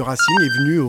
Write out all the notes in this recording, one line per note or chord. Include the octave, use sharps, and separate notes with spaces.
F6
A#5
G6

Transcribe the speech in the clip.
Racing, est venu au